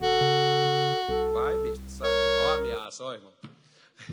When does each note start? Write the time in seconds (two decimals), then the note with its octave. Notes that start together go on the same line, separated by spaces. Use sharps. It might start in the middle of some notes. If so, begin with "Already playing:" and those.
0.01 E1 F#4 A4
0.21 C#3
1.09 C2 A4
2.04 A#4 C#5